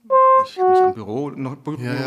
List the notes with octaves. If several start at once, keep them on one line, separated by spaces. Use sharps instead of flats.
C5
F#4